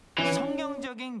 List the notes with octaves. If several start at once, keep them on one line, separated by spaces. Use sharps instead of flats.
E3 C#4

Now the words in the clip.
성경적인